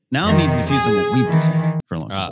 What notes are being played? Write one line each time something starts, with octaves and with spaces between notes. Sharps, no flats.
F2 C3 D#3
G#4
D#3 E3